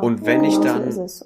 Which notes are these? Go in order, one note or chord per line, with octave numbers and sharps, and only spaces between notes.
A#2 G#3 C4 D#4